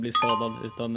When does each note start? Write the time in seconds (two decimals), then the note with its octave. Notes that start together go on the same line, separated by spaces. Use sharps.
0.15 D#6
0.22 A5
0.29 C6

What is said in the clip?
blir skadad utan